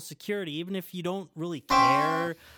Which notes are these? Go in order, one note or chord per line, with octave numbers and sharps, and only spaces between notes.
C#4 C5 E5 G5 D6